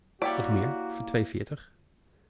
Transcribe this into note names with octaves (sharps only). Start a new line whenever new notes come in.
G3 A#3 E4 F#4 G4 C#5 D5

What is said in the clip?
Of meer. Voor 2,40.